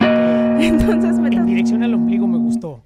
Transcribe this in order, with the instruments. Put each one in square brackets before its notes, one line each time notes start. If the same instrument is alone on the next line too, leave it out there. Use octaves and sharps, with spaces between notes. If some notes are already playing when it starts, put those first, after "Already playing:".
[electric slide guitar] A#3 F#4 D#5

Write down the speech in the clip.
Ok. Entonces En metes dirección al ombligo me gustó.